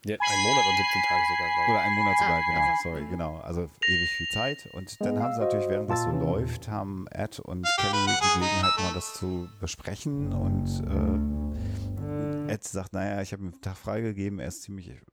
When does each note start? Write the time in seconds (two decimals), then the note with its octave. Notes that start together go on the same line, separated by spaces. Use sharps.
0.20 G#5 B5 C7
3.82 A#6 F7
5.01 G#3 B3
5.20 F5 E6
5.41 F#4 C5 D#5
5.88 A#2 F4 A5 E6 A6
6.12 C3 E3 C#4
6.35 D#2 A#2
7.65 F5
7.78 G4
7.93 B4
8.07 F#5
8.21 G#4
8.42 D#4
8.63 E6
8.77 A3
10.16 F#1
10.87 D2
11.51 G1
11.99 D3